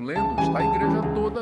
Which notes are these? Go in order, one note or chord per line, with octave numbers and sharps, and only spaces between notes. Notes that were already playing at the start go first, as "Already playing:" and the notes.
C#2 A5
C#3 E3 G3 G#5
C#2 A5
C#3 E3 G3
C#2